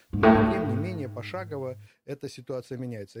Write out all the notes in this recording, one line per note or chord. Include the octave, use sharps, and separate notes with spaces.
G#2
A2
G#2